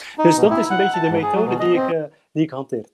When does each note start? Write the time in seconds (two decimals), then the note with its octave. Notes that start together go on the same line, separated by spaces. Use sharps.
0.19 D#4
0.37 B2
0.50 E4
0.70 F#5
0.94 A5
1.10 G#2
1.23 G#4
1.34 F#3
1.46 B2
1.60 D#5
1.76 C4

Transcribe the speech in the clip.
Dus dat is een beetje de methode die ik, eh, die ik hanteer.